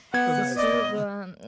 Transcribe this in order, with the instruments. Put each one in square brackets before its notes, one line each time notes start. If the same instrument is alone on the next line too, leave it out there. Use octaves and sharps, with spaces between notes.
[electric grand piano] B3 G#6 [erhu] F#5
[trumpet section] D5 [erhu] D#5